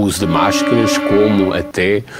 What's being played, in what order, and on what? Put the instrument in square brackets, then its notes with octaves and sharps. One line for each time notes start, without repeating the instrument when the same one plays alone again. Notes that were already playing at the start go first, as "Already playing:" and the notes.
[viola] C#4 D4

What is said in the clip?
uso de máscaras, como até